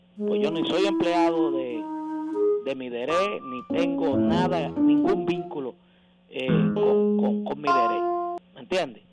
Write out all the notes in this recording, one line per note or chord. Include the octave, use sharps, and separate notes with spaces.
G#3
E4
E4
D#4
G#4
D6
C#4
A2
E2
D4
F3
E2 G#2
G#3
F4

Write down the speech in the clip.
Pues yo ni soy empleado de de mi derecho, ni tengo nada, ningún vínculo eh, con, con, mi derecho. ¿Me entiendes?